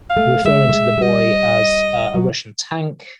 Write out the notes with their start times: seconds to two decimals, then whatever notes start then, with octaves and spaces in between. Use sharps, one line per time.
0.10 F5
0.17 A3
0.45 G#3 E5
0.69 A3
0.73 G#3
0.98 G#3
1.01 G3 D#5
2.14 F#3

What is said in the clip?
referring to the boy as a Russian tank.